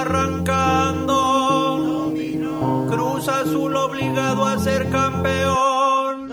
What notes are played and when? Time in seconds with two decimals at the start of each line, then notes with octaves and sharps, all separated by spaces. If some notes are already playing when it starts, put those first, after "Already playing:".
Already playing: D#3
0.09 F2
0.38 F2
0.66 D#3
0.93 C4
1.21 C4
1.49 D#3
1.78 D#4
2.05 D#3
2.33 D#3
2.61 C3
2.89 D#3
3.17 D#4
3.45 D#3
3.73 D#4
4.01 C3
4.29 G#3
4.57 F2
4.85 C3
5.13 F2